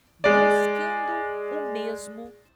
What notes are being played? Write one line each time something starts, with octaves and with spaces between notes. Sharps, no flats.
G#3 D5